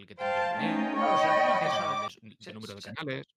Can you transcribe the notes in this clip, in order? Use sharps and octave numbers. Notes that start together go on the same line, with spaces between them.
C5 F5 G5 A5
A3 C#4 D#4 G5
C#5 D#5 G5 B5
D6